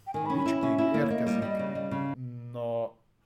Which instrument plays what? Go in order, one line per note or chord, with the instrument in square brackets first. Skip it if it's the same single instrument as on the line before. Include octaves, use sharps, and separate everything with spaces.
[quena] G5
[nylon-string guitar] D#3 [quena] G#5
[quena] B5
[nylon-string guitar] C#4
[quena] B5
[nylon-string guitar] E4
[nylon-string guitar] C#4 [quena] E5
[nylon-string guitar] E4
[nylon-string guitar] A#3 [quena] C#5
[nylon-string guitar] A#3 [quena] D#5
[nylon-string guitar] G3
G3
C#3
G3
C#3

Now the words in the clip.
a Lich King, érkezik. Na,